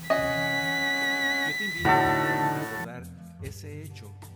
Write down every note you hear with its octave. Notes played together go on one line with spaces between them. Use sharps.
C#4 D#5 F#5 G#5 B6
A2 D3 D#4 F#4 A4